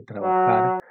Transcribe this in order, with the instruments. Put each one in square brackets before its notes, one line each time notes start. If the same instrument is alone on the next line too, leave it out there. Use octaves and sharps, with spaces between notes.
[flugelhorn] F#3